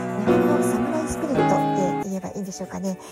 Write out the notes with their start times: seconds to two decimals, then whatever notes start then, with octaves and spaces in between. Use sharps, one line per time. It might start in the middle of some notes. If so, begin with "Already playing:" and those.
Already playing: B1 B2
0.26 B1 A#2 F#3 B3 F4
1.35 D#3 G#3 C#4 G#4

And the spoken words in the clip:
日本の侍スピリットって言えばいいんでしょうかね。